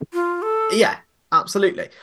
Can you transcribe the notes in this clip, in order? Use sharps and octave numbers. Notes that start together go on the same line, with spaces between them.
F4
A4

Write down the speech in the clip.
Yeah, absolutely.